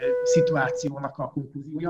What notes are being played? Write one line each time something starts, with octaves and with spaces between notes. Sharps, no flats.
B4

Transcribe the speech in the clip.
szituációnak a konklúziója.